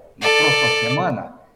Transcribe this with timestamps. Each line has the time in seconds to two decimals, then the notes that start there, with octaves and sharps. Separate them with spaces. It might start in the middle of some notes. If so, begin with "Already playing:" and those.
0.22 A4 D5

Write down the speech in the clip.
na próxima semana,